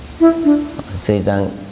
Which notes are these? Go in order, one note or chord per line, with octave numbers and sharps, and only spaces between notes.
E4
D4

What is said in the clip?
这一张